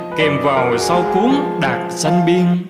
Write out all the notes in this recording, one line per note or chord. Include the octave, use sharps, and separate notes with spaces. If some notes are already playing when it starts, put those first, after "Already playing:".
Already playing: F3 D#5
B4
F#2 D5
F3 A#4
F#4
G#4
G#3
G#4
F3
F3
F3 F4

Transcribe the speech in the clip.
Kèm vào sau cuốn Đạt Sanh Biên.